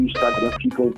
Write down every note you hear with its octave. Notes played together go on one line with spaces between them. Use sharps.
D#5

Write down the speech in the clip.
Instagram ficam